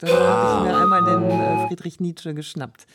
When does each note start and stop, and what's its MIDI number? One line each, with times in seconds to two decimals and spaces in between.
0.07 0.30 54
0.07 0.52 71
0.07 0.30 72
0.41 0.85 38
0.41 0.85 50
0.73 1.17 87
0.96 1.65 45
0.96 1.65 54
1.30 1.66 80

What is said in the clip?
Dann ah. habe ich mir einmal den äh, Friedrich Nietzsche geschnappt.